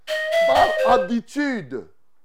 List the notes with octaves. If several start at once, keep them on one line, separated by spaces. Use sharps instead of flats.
D#5
E5
D#5
C5